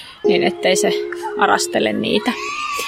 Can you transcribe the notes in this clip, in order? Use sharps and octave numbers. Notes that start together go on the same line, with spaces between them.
F4 G#4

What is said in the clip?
niin ettei se arastele niitä.